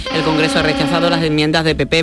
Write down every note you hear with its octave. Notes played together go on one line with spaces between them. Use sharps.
C#4 C5